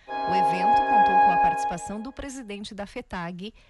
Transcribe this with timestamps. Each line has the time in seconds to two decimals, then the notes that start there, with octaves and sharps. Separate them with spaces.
0.08 C3 D#3 C#4 G#5